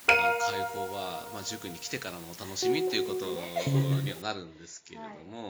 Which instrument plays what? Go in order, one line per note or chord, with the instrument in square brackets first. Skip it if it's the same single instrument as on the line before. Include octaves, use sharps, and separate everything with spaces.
[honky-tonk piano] A#4 F5 F6 C#7 D#7
[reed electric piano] F#4
C#3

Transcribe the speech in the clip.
あの解放は、まあ、塾に来てからのお楽しみっていうことにはなるんですけれども。